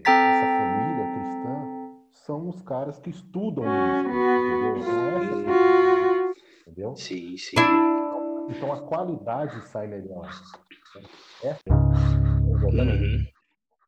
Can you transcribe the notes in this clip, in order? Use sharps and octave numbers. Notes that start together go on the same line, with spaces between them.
C4 A4 G5 A#5 A6 B6
C#4 F#4
B3 F#4
F4
F4 F#4
D4 E4
C#2 G#2 C#3